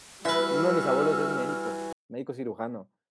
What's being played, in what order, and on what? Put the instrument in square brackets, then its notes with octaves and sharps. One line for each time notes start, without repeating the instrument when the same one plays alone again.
[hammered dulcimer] E3 [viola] G3 F#4 [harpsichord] B4 E5 [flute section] E6 F6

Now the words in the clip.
Uno de mis abuelos es médico, médico cirujano